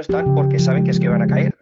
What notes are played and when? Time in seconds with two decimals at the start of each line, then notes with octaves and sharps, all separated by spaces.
0.09 F3 G4
0.26 C#3
0.43 C#3
0.59 F3
0.77 G#3
0.94 F3
1.11 G#3
1.28 C#3